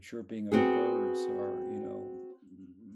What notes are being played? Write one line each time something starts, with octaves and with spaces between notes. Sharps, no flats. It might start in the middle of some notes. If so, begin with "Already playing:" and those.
B3 C4 F#4 G#4